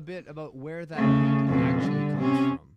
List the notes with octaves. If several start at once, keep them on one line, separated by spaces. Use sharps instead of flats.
C#3 A3
F2 B2
D3 G3
C3 C#4